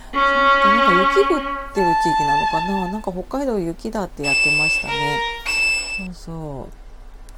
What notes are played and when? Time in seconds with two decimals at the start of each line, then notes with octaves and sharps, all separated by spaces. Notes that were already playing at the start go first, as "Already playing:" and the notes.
0.14 C#4
1.77 A5
4.24 E7
4.88 A#4
5.46 E7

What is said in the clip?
そっか、なんか雪降ってる地域なのかななんか北海道雪だってやってましたね。そうそ